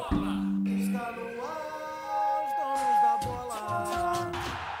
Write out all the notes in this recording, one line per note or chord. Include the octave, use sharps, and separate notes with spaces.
G3 D4
G#5
F4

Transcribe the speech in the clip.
Está no ar, os donos da bola.